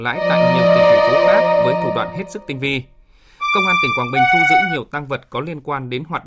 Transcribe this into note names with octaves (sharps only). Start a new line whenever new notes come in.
F3 D5 D#5 A#5
D6
F#5